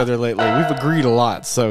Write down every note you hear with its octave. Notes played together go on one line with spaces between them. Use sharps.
A#3 E5 F#5